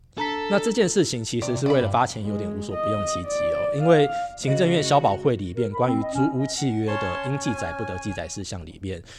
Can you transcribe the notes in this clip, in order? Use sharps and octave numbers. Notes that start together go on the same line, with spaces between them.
D4 A4 A#5 B6
C3 D5
C#3 G3 D5 B5
G2
G#3
D#5
D5
F5
C#3 G#3 F#4 C5 D#5
A#4
B5
C4
D#5
C#4
D#5
F#5
C#4 C#5 A5 C6
G#5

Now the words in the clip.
那这件事情其实是为了发钱有点无所不用其极哦，因为行政院消保会里边关于租屋契约的应记载不得记载事项里面，